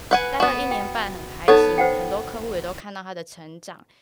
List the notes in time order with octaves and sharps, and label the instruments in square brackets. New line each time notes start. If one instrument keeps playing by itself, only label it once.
[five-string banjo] B4 F#5 G#5
B3 F#4
[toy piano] G5
[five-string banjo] B3 C#5 A5 [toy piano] D#4 A4
[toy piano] C5 F#5 G5